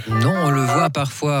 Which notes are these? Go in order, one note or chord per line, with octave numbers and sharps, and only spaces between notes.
G4 D5
F4
E6
F#3 B4 F5 D6